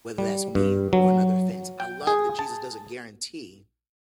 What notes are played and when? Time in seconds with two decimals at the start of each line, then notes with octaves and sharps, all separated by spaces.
0.18 G3
0.55 G2
0.93 F#3
1.80 G5
2.07 G#4
2.39 A5